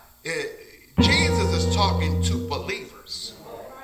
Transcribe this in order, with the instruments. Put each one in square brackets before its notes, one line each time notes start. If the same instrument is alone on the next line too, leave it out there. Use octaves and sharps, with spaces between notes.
[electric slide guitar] F2 B3 A#4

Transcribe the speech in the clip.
it, Jesus is talking to believers.